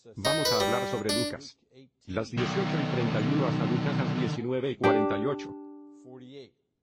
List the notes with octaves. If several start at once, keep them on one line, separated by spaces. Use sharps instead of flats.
D#4
B4
G3
D4
B1 D3 D#3
D4 G4